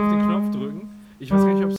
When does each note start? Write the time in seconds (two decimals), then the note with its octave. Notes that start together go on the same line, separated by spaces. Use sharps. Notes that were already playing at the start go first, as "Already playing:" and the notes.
Already playing: G#3
1.31 G3